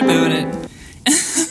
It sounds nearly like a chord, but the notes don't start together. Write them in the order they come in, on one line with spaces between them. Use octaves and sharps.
C4 G3 E3 B3